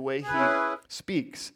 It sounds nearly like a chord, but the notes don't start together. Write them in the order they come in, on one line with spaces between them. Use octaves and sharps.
G#4 B4 E4 C#4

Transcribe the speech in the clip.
way he speaks.